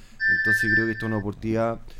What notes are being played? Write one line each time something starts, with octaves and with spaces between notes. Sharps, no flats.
G6 A6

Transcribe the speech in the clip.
Entonces creo que esto es una oportunidad